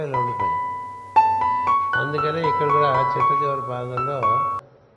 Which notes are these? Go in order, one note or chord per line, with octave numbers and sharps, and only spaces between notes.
B5
B5
A5
B5
C#6
F#6
E6
B5
C#6
B5
C#6
E6
C#6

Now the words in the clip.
ఇలా ఉండిపోయాం. అందుకనే ఇక్కడ కూడా చిట్ట చివరి పాదంలో